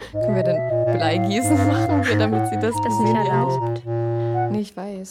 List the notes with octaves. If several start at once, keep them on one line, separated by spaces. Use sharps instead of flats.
G#2 D#5
A#2
B2 E5
C3 D#5
B2 E5
A#2 D#5
A#2
F5
A2 E5
F5
F5
G#2
G2
G#2
A2
G2
G#2
G5
A2 F#5
G#2
B5
G#2 A#5
A2
A#2
C3
C3
C3
A#2
A#2
F#5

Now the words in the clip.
können wir denn Bleigießen machen, wir, damit sie das Das ist nicht ja erlaubt. Nee, ich weiß.